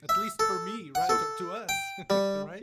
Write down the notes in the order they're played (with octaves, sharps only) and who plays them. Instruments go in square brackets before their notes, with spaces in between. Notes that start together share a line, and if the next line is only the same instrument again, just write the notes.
[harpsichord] E5
A4
F#5
A4
G5
G3